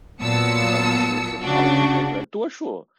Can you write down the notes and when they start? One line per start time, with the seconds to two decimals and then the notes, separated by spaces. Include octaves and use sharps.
0.21 A#2 F#3 B3 A5 E6 C#7
1.42 C#3 D4 F#4